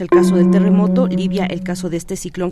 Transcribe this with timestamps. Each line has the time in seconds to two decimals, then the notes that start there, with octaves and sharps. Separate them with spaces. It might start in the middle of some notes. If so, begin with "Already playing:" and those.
0.12 F#3 F4